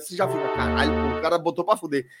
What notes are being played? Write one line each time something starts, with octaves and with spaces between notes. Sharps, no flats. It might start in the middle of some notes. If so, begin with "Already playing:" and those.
C3 D#4 F#4 A4
D#2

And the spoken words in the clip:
Você já fica, caralho, pô, o cara botou para fuder.